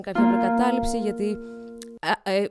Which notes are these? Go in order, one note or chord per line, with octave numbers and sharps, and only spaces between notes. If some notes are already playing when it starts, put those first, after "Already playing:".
A#3 F4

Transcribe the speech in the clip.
κάποια προκατάληψη, γιατί ε,